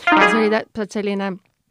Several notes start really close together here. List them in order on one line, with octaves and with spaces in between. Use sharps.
F4 D#4 G3 G#4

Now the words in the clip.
ja see oli täpselt selline